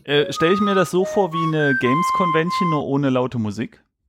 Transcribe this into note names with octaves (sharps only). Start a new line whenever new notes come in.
C#5
D#6
D#5
C#6
G6
C6
C6